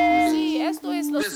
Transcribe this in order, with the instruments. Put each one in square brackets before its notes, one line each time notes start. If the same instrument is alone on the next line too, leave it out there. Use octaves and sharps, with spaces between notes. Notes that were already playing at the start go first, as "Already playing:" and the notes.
Already playing: [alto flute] D#4 [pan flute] F5
[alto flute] D4